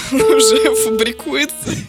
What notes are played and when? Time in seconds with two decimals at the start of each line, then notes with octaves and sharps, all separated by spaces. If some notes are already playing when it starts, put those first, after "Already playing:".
0.20 A4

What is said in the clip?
уже фабрикуется.